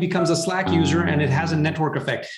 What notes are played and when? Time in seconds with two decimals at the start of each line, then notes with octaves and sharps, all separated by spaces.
0.18 E5
0.66 F#2